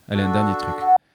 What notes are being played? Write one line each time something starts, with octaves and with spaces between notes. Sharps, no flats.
D4 F#4 A4
F#5